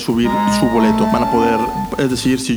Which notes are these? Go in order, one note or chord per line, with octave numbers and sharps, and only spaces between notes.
G#3 A#5
A3 A5
C#4
B3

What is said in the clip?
subir su boleto. Van a poder, es decir, si